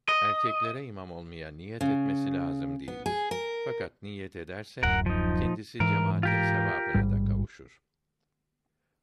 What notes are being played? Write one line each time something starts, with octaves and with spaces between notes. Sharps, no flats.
D#5
C#3
B3
G#4
A#4
D1 F#2 A#4 F#5
F3 D#4
G#2 E3 A#4
F4 G4 A#4
A1 G#2 G3